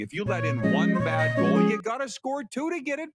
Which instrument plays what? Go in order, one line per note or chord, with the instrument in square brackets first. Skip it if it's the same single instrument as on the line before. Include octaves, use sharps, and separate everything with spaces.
[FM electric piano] A#2 [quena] C#5
[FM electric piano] F3 G#3 C#4 [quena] D#5
[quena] C5
[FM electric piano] A#2 [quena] C#5
[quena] D#5
[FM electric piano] F3 G#3 C#4 [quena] C#5
[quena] G#4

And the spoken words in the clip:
If you let in one bad goal, you got to score two to get it